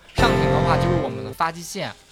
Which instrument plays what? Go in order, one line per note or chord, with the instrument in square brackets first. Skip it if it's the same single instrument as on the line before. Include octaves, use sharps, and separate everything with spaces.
[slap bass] F1 A#2 [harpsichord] C2 A4 [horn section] G2 F3